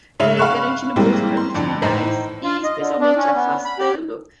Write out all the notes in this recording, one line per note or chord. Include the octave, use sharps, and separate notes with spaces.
C#3 G#3 E5 F7
F5 B5 C#6 F#6 E7
E3 G3 G#3 A#3 C4
C6
F2 D3
A2 E3 D#4 C5 A#5
F4
D#5
D3
D4
C#4
B3
B5
G4